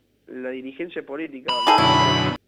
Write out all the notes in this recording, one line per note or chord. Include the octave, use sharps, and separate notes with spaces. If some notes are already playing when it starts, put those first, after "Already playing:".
B5
D#3 G#4 A4
F#2 B2 D3 E4